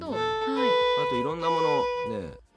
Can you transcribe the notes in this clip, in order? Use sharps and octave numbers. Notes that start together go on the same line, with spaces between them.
A4
B4
B4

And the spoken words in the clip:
なるほど。はい。あといろんなものね